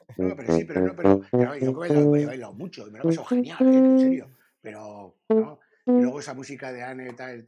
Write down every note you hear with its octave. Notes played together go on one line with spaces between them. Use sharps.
F#2
E2
F#2
G2
B2
C3
D3
E3
B3
C4
A3
B3